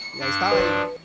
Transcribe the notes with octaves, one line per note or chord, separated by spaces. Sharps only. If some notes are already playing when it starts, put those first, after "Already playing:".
G2 D4
A#2 F3 F#3 B4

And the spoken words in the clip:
ahí estaba. Y